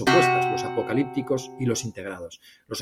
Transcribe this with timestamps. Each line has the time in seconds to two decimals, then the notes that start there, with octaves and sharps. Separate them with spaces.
0.07 C3 F#4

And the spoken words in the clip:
opuestas, los apocalípticos y los integrados. Los